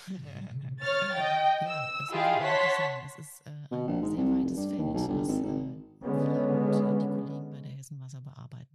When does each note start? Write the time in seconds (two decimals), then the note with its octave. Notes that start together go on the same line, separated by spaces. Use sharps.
0.83 C#5 F6 A6
1.16 D#5 G5
1.66 E6
2.12 E4 F4 G4 G#4 D#5 F5
2.43 C#5 F#5 A5 C6 B6
3.71 B2
3.87 A#1
4.02 G#2
4.17 C2
4.43 F1
4.56 G2
4.78 D#2
4.94 B1
5.08 G1
5.27 G#1
5.44 G#1
6.03 D3 G#3 B3 C#4